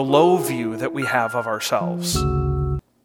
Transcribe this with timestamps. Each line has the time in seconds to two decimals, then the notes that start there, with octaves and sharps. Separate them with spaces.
0.09 F4 G4 G#4
0.47 E4
1.02 F6
1.81 F3
2.12 G#1 D2 C#3 F#4 E6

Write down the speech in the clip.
low view that we have of ourselves.